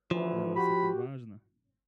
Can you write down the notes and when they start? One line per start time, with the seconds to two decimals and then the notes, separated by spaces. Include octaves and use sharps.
0.11 A1 D2 E3 F3
0.56 F#4 G4 B5